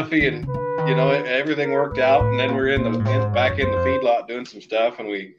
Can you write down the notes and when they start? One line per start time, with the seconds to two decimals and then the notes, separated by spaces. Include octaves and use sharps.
0.20 D#3
0.32 D3
0.42 C#3
0.49 D3 B4
0.78 D#3
1.07 D3
1.63 A#4
1.91 A2 B4
2.20 A2
2.48 A#2
2.62 A#2
2.76 A#2 C5
2.99 G#2
3.05 A2 C5
3.19 G#2
3.33 G2 C#5
3.48 F#2
3.62 F#2 C5
3.76 F2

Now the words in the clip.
Tuffy, and you know everything worked out. And then we're in the in, back in the feedlot doing some stuff, and we